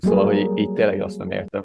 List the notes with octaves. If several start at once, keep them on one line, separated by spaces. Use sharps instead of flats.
F#3 G3 A#3 G#4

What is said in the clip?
Szóval, hogy így tényleg azt nem értem.